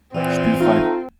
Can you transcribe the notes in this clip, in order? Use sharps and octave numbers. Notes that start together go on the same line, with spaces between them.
E2 A#2 E3 C4
A3 D#4 F4